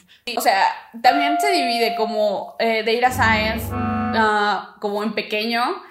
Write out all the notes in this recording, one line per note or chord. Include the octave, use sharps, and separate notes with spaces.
F5
G1 D2
A3 B3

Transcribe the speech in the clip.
O sea, también se divide como eh, data science ah, como en pequeño